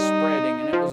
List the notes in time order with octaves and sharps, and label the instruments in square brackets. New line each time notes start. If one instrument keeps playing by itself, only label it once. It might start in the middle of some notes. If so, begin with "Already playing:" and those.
Already playing: [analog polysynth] G3 [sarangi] D#4
[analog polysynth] F3